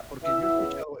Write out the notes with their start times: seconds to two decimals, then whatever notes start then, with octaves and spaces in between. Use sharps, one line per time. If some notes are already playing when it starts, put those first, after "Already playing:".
0.23 E3 E4 E5
0.41 B3
0.58 C#3